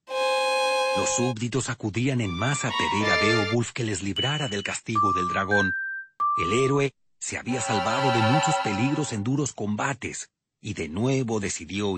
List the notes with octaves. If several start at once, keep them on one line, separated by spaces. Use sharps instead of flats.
C5 G#5
D6
A#5 B5 C#6
A4 D#5 D6 F6 A6 C7
F#7
D6
G6
D6
C#5 G5 A5 B5 E6 F6